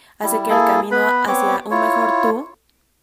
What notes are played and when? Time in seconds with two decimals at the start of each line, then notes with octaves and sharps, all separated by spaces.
0.23 G3 E4
0.50 A#3 E4 G#4 A4
0.91 B3 B4 B5
1.28 B3 C4 C#5 D6
1.71 E4 F4 C#5